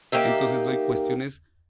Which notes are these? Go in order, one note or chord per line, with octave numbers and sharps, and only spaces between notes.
A#3 D#4 G4 E5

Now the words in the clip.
Entonces doy cuestiones